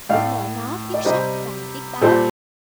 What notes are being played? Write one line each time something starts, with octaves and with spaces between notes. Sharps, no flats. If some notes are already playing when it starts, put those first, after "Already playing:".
A2 A3 D5 F5
D5
C3 G3 C5 D#5
A#2 G3 A4 C5